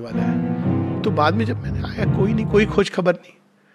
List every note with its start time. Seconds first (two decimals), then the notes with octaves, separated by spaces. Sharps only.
0.12 G#1 A#2 E3 F3 A#3 B3
0.60 G2 C3 E3 F#3 G#3 C4
0.99 G#2 D#3
1.61 G1 C#2 G2
1.95 F#1 D2 C3 D#3 F3
2.48 B1 D#3